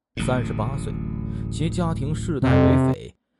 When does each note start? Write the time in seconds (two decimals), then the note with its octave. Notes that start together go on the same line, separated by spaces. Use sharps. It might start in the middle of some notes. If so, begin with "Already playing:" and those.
0.17 D1 A1 A2
2.42 F2 C3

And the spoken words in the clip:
三十八岁，其家庭世代为匪，